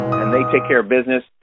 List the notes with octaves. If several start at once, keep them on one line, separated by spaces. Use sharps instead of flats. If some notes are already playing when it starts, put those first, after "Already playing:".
Already playing: C2 B2 G#3
D#6
D#6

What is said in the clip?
and they take care of business,